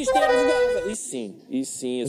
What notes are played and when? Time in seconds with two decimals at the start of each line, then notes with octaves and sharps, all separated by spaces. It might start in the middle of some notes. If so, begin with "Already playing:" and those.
0.06 C5
0.14 G5
0.21 D#5
0.28 B4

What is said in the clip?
isto é irrevogável. Isso sim, isso sim.